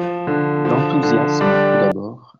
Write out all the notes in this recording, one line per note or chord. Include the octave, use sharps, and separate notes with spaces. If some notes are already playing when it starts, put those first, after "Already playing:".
Already playing: F3
D3
F3
D3
G3 D4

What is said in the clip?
l'enthousiasme, tout d'abord,